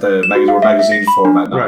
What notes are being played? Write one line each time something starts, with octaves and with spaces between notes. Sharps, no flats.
E7
F#4
F5
E5
E5
A#6
B5
D4